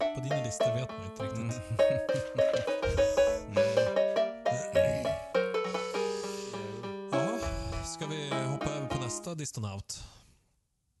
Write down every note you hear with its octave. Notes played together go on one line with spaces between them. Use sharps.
D4 E5 F#5
A3 D#5 F5
A3 D5 E5
A3
C4
D#4
D#4 C#5 D#5
D#4 C5 D5
C4 C#5 D#5
C5 D5
D#4 B4 C#5
A#4 C5
D#4 B4 C#5
B4 C#5
A3
G3 B4 C#5
C5 D5
G3
C#5 D#5
A#3 D5 E5
G3 D#5 F5
C#4 C#5 D#5
C#4 D5 E5
F#3 A#4 C5
A4 B4
F#3
A4 B4
G3 G#4 A#4
G3
G3
G3
C#4 E4
E3
E3
G3
G#3 E4
G#3 D#4 F4
G#3 D#4 F4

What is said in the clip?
På dina listor vet man inte riktigt. Mm. Jo. Ja, ska vi hoppa över på nästa Distonaut?